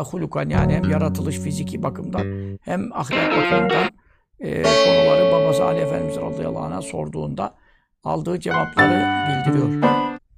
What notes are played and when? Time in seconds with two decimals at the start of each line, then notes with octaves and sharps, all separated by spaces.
0.54 D1 F#2 F#3
0.83 F#2
2.18 G2
3.13 C4 D#4
3.32 F3 D#4 A4
3.52 F#3 A#4 F5
3.71 F3 F#4 A#4
4.64 A3 C#4
8.51 F#5 C6
8.77 G2 F#5 E6 A6
9.46 D3
9.82 B3 D4 C5 B5